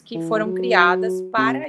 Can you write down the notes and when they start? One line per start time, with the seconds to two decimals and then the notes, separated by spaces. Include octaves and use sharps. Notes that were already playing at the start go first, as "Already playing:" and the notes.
0.14 E3
0.35 E3
0.45 F#3
1.37 C3